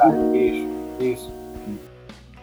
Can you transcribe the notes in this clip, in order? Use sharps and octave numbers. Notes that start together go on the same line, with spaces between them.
A#3 D#4 F#4 A#4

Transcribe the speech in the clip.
densidade. Isso, isso.